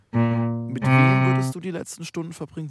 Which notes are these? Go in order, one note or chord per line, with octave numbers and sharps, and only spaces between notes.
A#2
C3